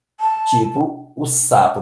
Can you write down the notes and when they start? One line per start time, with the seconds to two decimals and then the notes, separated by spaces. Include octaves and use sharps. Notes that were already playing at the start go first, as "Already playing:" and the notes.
0.20 A5